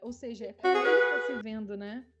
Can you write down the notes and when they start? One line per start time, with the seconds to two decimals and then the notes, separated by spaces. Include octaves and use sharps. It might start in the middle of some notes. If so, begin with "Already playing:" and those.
0.64 F#4
0.75 G#4
0.85 B4